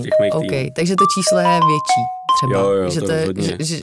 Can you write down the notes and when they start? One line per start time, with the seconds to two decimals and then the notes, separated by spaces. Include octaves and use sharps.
0.12 D#5
0.98 D6
1.27 D#5
1.45 B5
1.62 C6
1.89 F#5
2.29 C6